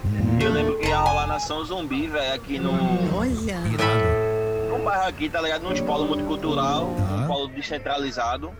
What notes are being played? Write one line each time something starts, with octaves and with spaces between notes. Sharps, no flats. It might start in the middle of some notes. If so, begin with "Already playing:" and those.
E2 A#2
A3
F1 A5 A#5
G#5
F3 F#3 C5 C#6
A2 A4 E5 B5
A#1 D#3 G3 D#4 C#5
D3
A#1 C#3
A#2 F3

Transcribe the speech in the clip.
Hum. E eu lembro que ia rolar na São Zumbi, velho, aqui no. Olha. Irado. Num bairro aqui, tá ligado? Num polo multicultural, Tá. um polo descentralizado.